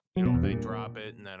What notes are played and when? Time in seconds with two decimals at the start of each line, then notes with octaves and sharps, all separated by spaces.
0.16 F#3
0.25 B2
0.34 E2
0.43 G2
0.52 A#2